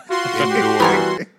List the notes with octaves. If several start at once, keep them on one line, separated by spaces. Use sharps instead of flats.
F4 F#4 C6
G4
E3 G3 B3 A#4 G#5